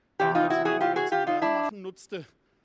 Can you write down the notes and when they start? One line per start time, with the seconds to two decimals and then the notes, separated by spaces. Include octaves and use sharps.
0.20 E2 C3 G4
0.35 D#4 F4
0.50 E4 F#4
0.65 F#4 G#4
0.81 F4 G4
0.96 F#4 G#4
1.12 F4 G4
1.27 D#4 F4
1.42 D4 E4